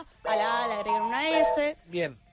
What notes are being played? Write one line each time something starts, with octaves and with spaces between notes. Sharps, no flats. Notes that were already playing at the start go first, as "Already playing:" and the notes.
B4 D#5 E5 G#5 C6
C#6 D6
A#5
B4 D#5 E5 A5